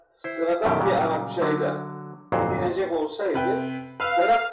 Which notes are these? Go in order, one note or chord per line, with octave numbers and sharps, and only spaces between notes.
E4 C5
F#2 B2 D#3 E3 G4 G5
A#2 C#3 F#3 G3
D3 F#3
G1 F2 A#2 F#3 C5
C3 B4 G5
B4 F5 E6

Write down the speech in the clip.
sıradan bir Arapçayla bilinecek olsaydı felak